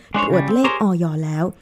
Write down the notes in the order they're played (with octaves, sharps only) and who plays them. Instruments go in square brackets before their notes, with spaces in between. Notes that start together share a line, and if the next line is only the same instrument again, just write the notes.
[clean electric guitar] G#3 D4 C5 C#5
C#3 G3
C4
G4 G#4 A#4 C5 C#5 A#5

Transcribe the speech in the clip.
ตรวจเลขออยแล้ว